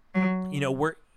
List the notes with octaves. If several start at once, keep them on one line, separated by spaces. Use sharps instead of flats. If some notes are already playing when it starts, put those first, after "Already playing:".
F#3